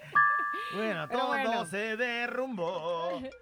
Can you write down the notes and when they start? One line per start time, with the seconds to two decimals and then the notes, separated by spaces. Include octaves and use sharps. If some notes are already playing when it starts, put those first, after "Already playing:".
0.15 D6 G#6 A6
1.33 G6